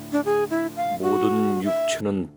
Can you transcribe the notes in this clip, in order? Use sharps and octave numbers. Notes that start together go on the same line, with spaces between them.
D4
G#4
E4
F5
F#4
E5